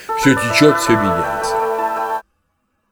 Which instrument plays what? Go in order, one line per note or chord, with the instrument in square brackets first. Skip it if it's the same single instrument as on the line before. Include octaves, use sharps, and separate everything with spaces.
[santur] A4
B4
D5
E4 E5
B4
E4 D5
A3 D5
A3 E5
A3 G5
A3 G5
A3 G5
E4 A5
A3 G5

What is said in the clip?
Все течет, все меняется.